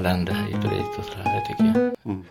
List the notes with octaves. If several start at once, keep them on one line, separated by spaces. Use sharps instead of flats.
G#3
G#2
G#4
G#4
G#5
A3
B3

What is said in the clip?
länder hit och dit och sådär, det tycker jag. Mm.